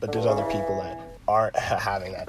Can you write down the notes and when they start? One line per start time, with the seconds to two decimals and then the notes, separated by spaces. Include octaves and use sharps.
0.08 D3
0.17 G2
0.27 C#3
0.36 E3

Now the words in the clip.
But there's other people that aren't having that.